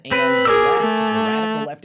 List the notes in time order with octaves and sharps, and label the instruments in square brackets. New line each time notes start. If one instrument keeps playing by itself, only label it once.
[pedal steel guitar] C4 B4
[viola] G#4 A#4 [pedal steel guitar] G#5 D6 E6
[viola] A3